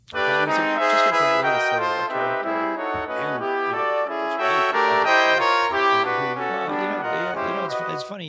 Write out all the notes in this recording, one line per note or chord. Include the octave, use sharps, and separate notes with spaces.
A3 D4 G4 B4 D5
G#3 C4 D#4
D#4 G#4 C5 E5
E4 G#4 B4 E5
F#4 A#4 D#5 G5
F4 A4 C5
C4 D#4 G4 B4 E5
G3 C4 E4 G#4
D#4 F#4 A4 C#5 F#5
A3 C#4 F#4 B4 D#5
B3 E4 G4
F#4 A4 D5
C#4 E4 G#4
F#4 A4 C#5 E5 G5
A3 D4 G4 A#4 D5
E4 G4 C5 D#5 G5
F4 A#4 C#5
C4 E4 G4
D4 F#4 B4
C#4 F#4 A4
G3 B3 D4
F4 A#4 D#5 F#5
G#3 C#4 E4 G4 C5
F#4 B4 D#5 F#5